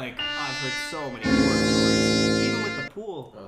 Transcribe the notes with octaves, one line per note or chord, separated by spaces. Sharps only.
D4 F7
A1 D2 C4 C#4 F4